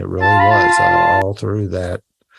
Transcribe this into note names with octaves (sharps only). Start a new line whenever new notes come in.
F4 A5
B5
A5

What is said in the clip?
It really was uh, all through that